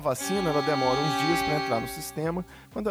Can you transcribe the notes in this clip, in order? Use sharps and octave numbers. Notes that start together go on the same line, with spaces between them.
C#4 G4